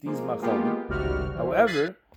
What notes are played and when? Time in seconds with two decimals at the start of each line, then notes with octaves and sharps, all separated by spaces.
0.05 F3 G#3 A#3
0.41 G#3 A#3 B3 F4 G4
0.88 G#1 C#2 C3 G3 F#4 F6
1.34 E3 C5
1.66 F#6 G#6 A6 B6 C7 D#7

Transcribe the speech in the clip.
these machalim. However,